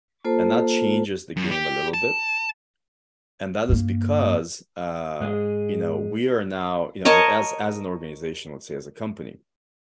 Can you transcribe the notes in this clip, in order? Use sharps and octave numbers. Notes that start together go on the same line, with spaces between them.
A#3 F4 A4 C5 A5
F#2
G4
A5
G2 A#3
G#2 G#3 G#4
A#4 C#5 D#5 A5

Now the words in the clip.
and that changes the game a little bit and that is because uh, you know we are now you know as as an organization let's say as a company